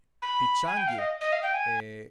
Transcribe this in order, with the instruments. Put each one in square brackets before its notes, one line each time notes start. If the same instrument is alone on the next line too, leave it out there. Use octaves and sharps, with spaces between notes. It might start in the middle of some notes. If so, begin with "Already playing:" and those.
[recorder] B5
G#5
G5
F5
D#5
D#5
F5
G5
G#5